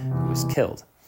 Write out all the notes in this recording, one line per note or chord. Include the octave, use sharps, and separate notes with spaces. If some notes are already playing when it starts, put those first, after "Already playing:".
Already playing: C3
E2
B2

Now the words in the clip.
who was killed.